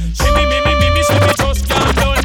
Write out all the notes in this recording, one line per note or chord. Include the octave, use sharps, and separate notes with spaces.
D5